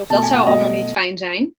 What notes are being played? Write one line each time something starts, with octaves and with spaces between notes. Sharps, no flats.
B2 A3 A5
G#5
F#5
B2 F#3 A3 D#5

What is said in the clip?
Of dat zou allemaal niet fijn zijn.